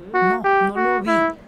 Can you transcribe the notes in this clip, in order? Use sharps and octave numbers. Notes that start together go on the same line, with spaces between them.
F#4
G4
F#4
E4